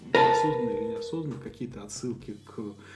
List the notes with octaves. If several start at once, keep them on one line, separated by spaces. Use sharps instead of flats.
A#4 B4 A5